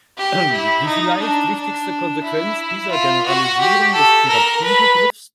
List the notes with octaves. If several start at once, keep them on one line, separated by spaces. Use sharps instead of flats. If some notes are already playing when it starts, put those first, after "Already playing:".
G4
E4
D#4
D4
D4
E4
F4
F#4
G4
A4
A#4
B4